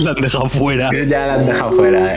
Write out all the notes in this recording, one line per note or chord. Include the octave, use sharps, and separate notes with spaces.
A#4
F#1
F#4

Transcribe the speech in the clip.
la han dejado fuera. Ya la han dejado fuera.